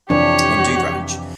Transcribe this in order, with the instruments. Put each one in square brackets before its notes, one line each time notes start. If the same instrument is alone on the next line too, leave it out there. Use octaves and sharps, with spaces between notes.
[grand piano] F2 C3 E3 [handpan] D4 [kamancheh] G4 [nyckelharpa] C#5